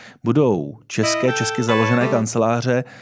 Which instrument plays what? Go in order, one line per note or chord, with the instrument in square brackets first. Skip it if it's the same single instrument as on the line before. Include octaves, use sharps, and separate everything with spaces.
[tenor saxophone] E4 [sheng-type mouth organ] D#5
[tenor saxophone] A4 [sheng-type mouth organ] G5
[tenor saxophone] B4 [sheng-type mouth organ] C#5 A5
[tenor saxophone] G3 [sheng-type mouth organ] A3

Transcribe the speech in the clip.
Budou české, česky založené kanceláře